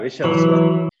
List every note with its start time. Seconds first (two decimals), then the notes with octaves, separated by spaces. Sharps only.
0.24 E3 F#3